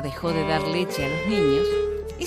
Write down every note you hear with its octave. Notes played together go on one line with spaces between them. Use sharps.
G3
C5
G#4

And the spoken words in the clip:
dejó de dar leche a los niños y